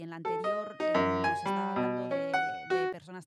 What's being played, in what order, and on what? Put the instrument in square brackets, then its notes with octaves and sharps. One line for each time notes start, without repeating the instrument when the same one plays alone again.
[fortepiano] A4
D#5
D#4
F#2
G#5
G3
B2
C#4
F#5
F#4